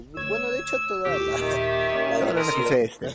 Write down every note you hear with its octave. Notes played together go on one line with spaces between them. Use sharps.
D2 C#5 E6 G#6
D#2 A#2 G4 C#6
D#3 E5
C#4
A4 A#4 C6 D#6